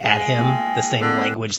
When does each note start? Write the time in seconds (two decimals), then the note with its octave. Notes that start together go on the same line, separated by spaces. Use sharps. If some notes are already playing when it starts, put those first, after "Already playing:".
0.04 G#3
0.39 A#3 F4 G5
1.01 D3 A#3 C4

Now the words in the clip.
at him the same language